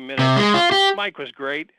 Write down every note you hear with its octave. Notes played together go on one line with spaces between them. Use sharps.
C3
G#3
F4
G4